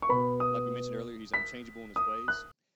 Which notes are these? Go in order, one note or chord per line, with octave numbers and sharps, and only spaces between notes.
C#6
B2 B3 B5
D#6
B6
D#6
F#6